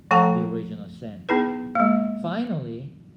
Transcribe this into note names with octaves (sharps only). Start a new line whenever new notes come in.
F3 A3 A4 G5 A5 A#5
B3 D#4 E4 G#4 B4
G#3 A#3